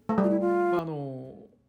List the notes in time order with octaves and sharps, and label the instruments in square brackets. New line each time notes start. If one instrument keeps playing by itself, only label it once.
[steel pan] A3
G3
[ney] F4
E4
F4